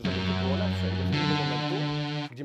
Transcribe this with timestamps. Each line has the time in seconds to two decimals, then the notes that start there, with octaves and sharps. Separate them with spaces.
0.05 F#2
1.12 D3